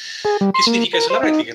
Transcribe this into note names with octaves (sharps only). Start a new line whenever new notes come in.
G#4
G3
C6
A#3
A#4
C5
D#4